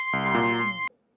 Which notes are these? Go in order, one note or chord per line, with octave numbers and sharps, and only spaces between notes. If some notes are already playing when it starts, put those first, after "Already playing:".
Already playing: C6
C2
A#2